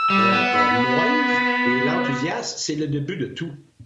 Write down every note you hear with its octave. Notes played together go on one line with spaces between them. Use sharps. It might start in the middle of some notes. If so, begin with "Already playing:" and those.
Already playing: E6
G3
B3
B5